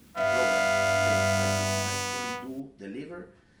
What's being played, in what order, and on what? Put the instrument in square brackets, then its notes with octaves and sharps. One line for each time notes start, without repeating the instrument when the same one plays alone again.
[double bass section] G2 [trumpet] B3 [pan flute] E5 [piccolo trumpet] F5